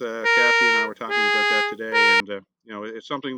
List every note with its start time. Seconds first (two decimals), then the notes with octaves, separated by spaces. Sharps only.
0.25 A#4
1.09 G#4
1.93 A#4